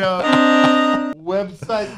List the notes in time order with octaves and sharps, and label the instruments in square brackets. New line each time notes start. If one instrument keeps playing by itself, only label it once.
[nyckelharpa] C4 D4 [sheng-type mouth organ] D#5 A#5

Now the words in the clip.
a website